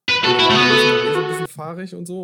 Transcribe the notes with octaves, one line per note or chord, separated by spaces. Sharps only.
B4
F#4 A4
E4
A3
B3
A4
F#4